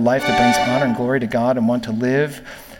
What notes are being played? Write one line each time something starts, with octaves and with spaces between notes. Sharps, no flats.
D4 G4 D5 F#5